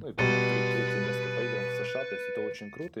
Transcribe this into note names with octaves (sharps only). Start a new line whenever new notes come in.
B2 G3 B4 C6 A6 C#7 D#7